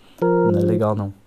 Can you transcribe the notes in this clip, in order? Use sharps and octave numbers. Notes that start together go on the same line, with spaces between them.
F3 A#4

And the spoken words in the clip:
Não é legal não.